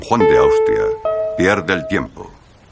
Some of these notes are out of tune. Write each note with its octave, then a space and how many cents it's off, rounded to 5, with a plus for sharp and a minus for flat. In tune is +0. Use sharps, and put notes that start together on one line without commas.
A4 -5
D#5 +45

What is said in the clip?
Juan de Austria, pierde el tiempo.